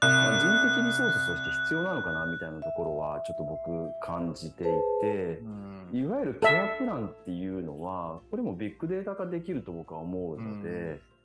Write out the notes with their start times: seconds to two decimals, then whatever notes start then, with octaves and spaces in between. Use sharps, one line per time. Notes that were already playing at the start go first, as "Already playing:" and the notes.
0.02 C2 F#6
2.62 E5
4.63 G#4 B4 C5 A5
6.42 A4 E5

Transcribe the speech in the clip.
人的リソースとして必要なのかなみたいなところはちょっと僕感じていて、うん、いわゆるケアプランっていうのは、これもビッグデータ化できると僕は思うので、うん、